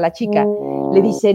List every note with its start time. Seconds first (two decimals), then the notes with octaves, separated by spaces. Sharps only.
0.23 G#3
0.60 C#2